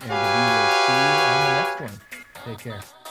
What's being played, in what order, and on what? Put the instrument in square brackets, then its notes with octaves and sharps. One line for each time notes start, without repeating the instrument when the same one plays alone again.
[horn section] F#4 G4 B4 C#5 F5 G#5